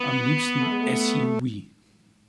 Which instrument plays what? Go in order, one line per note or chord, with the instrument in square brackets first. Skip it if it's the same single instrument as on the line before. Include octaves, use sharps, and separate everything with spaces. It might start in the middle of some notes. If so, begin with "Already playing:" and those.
Already playing: [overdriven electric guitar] B3
[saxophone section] A3
G#3
A3